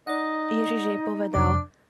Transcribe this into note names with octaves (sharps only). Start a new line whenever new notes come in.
D#4 D5 D#5 F#5
F2 C3 D4 D6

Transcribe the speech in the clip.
Ježiš jej povedal,